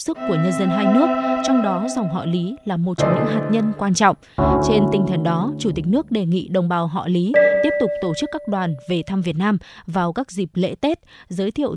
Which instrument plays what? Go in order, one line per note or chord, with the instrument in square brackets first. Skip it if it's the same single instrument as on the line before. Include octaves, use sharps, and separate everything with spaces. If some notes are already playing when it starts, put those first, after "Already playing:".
[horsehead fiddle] C4 E5
[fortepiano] D2 E3 A4 C5 D5 D#5
[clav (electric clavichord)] D2 C#4 E4 F#4
[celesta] D5 B6